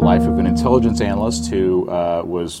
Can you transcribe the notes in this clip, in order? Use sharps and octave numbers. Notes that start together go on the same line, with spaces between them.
D#2 E3 A#3 F5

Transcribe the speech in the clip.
life of an intelligence analyst who uh, was